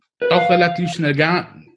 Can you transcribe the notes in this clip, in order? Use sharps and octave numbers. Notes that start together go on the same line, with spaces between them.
B4
F5